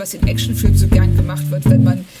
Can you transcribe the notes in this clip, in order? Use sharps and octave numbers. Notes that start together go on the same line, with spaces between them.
E2 A2
F#1
G1 G2
D3
A2 C3